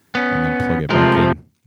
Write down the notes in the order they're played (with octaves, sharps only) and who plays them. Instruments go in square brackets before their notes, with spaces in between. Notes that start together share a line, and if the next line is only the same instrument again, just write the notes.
[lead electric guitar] B3 C#4
[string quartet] C3 F3 A3 [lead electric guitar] G#3 A#4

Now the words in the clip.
and then plug it back in,